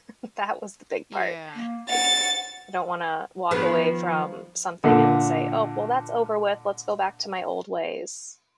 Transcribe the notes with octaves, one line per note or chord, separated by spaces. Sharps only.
A#3
F#5 A6
D#3 F3 B3
A#2 D3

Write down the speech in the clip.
that was the big part. Yeah. Like, I don't want to walk away from something and say, oh, well, that's over with. Let's go back to my old ways.